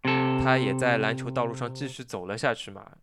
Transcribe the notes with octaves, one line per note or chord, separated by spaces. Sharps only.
C3 A4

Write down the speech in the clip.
他也在篮球道路上继续走了下去嘛。